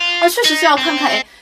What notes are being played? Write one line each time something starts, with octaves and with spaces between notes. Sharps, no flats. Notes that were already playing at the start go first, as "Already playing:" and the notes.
Already playing: F4
D#4
C4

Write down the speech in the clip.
而确实是要看看，哎，